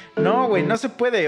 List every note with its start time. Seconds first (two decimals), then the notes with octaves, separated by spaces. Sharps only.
0.17 G3 C4 F4 A4
0.53 D3 G3 D4 A4 D5